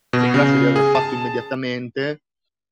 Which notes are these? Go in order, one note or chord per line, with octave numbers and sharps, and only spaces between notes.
B2
C#3
G#4
A5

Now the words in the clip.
ringrazio di aver fatto immediatamente.